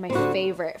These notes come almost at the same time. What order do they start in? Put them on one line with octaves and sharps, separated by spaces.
C4 G3 F#4 D3